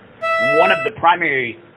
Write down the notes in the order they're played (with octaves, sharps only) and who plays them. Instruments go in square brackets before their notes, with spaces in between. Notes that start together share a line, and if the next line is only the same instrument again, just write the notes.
[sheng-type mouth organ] E5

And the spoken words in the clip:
One of the primary